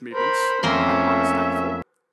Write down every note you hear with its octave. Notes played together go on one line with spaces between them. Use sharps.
A#4 C5 B5
F2 A3 A#3 C#4 E5 C6